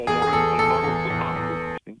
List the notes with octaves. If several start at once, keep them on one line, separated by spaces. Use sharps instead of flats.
E2 G#4
G#4
E2 A4
E2 A4
E2
E2
E2